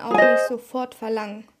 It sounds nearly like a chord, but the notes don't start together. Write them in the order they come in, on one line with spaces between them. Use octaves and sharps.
G#4 G#5 D#5 C5